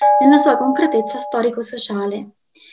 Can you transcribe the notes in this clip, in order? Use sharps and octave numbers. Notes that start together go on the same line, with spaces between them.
D5 G#5